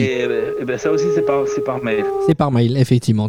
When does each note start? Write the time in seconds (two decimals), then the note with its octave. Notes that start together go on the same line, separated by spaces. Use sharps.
0.09 A#4
0.22 G#4
0.82 G#4
1.89 G#4
1.98 G4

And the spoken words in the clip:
Et, euh, eh ben, ça aussi, c'est par, c'est par mail. C'est par mail, effectivement.